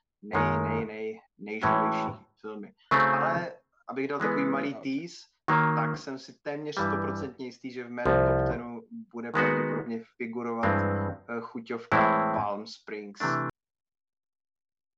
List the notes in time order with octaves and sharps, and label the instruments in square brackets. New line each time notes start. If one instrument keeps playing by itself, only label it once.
[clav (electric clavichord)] F#2 D#3 G#3
A2 E3 G#3 C#4 F#4
C#3 F#3 A3 C4 D#4
E3 G#3 B3
D#3 F#3 A#3
G2 E3 G3
C2 C3 F3
D#3 G#3 B3 D#4 F#4
G2 E3 G#3 C4 E4
A2 E3 G#3 C4 E4
C3 E3 A3 D4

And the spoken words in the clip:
nej, nej, nej, nejžavější filmy. Ale abych dal takový malý tease, tak jsem si téměř stoprocentně jistý, že v mém top tenu bude pravděpodobně figurovat uh, chuťovka Palm Springs.